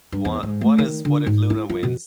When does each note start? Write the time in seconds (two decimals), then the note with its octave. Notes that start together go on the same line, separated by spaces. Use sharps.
0.12 G2
0.25 E2
0.43 G#2
0.61 A3
0.78 D#3
1.05 D3
1.26 G#2
1.50 E4
1.69 F4
1.83 B2